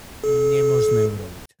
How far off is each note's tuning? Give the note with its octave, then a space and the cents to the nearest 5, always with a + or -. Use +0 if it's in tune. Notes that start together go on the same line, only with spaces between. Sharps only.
A4 -40